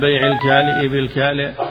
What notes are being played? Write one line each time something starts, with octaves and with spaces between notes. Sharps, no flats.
E5
G#5
B5
F#5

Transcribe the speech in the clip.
بيع الكالئ بالكالئ